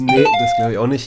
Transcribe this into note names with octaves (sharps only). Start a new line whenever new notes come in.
G5
B4
A5
F5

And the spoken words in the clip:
ne? Nee, das glaube ich auch nicht.